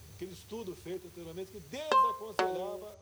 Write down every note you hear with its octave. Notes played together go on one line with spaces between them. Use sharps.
C5
F#3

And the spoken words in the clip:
aquele estudo feito anteriormente que desaconselhava